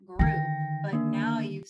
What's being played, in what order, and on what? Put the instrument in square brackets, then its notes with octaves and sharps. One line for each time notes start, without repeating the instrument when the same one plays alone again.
[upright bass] D3 D#3 [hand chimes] G5 A#6
[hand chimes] A#3 D4